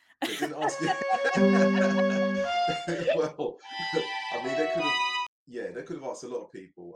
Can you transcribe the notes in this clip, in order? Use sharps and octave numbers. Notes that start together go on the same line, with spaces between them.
C#5
G3 B3
F5
G5 A5 B5
F#4 E5
B5 D#6